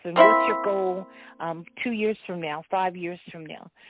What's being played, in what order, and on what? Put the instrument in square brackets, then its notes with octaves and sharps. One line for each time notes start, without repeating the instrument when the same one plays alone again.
[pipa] A#3 C4 E4 E5